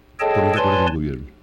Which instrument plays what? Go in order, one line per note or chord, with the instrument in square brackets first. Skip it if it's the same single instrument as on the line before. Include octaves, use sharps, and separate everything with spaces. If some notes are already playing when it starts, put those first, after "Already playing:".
[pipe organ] G#4 A4 C#5 D#5 G5 A5
B4 C#5 D5 G#5 A5 C6